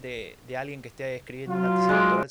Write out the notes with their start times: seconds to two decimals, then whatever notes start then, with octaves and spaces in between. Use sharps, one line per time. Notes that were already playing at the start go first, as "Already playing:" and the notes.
1.48 F#3 F4
1.89 G#3 D6